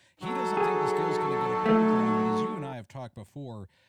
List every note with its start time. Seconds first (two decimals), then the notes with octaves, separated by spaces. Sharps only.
0.22 F#3 D#4 A4
0.57 G#4
1.66 A3